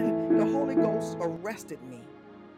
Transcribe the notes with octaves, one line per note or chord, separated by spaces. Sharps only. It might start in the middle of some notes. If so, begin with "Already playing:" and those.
Already playing: E3 A3 E4
E3 A3 E4
E3 A3 E4